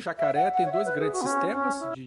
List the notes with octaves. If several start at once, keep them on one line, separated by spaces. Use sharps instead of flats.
E5
F#5
F#5
C#5
E5
B4
G#4
F#4
B3
C#4
C#4
E4